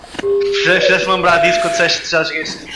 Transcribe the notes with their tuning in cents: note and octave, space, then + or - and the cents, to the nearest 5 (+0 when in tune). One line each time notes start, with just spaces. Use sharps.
G4 +35
B4 -10
E5 +40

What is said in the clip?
Fizeste lembrar disso quando disseste que já joguei